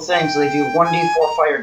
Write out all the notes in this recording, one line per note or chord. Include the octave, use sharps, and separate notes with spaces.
G5
G#5
A#5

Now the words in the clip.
things. They do 1d4 fire